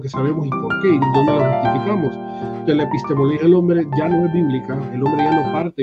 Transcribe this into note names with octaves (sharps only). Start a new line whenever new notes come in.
C3 E3 G3 C6
C3 E3 G3 D6
F6
A#2 G3
A#5
A5
A#2 G3 D5
E5
F5
A#2 G3 G5
A#2 G3
A#2 G3
A#2 G3 A5
A#5
D6
A2 F3 C6
A2 F3
A2 G3 A5
G5
A2 G3
A#2 G3
A#2 G3 A5
G5
A5
G5
A#2 G3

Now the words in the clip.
que sabemos y por qué y dónde lo justificamos. Entonces, la epistemología del hombre ya no es bíblica, el hombre ya no parte